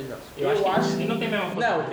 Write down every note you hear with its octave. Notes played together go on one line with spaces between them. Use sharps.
E3 G3 A3 B3 G4